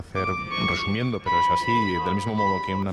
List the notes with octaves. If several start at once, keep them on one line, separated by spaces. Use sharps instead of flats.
D6
C#6
B5
B5
B5